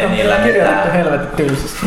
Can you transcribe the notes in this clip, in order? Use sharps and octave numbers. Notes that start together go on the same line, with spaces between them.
C#5
D#5
D5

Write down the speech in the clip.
jotka niillä on kirjoitettu mitään. helvetin tylsästi.